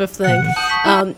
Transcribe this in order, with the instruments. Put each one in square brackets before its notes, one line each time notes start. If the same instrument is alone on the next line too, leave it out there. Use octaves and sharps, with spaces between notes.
[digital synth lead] F#5 [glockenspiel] C#7
[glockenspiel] A5 G6 F#7 [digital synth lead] D#6
[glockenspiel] C#6 G6 B6
[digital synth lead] E4 [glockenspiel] A5 E7